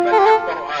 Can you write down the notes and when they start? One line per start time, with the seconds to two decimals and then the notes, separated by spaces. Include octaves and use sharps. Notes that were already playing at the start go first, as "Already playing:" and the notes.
Already playing: F4
0.12 A4
0.19 G4
0.26 A4